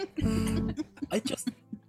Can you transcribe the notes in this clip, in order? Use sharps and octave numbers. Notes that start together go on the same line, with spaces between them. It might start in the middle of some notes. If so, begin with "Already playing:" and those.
G1 F#2 A2 A3